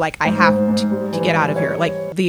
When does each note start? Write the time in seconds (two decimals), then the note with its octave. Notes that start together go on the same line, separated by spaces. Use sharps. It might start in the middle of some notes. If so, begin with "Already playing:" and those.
0.25 G#2 C5
0.47 G#2
0.68 G#2
0.91 G3
1.13 E3
1.34 G3
1.56 C#5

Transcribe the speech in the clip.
like, I have to, to get out of here. Like the